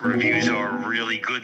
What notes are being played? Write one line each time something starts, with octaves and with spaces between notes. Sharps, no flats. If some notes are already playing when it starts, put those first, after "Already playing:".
B3
F#4
D#4
E3
B3